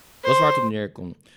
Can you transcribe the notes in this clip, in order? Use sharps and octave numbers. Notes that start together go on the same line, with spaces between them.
C5